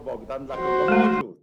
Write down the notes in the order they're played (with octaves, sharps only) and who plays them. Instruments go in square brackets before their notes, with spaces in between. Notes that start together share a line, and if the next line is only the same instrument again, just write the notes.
[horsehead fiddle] F#4 C5
[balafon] G#3 A3